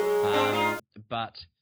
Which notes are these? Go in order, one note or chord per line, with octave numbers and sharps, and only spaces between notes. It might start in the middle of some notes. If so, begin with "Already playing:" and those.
Already playing: F#3 G#3
C4 D4
D#4 F4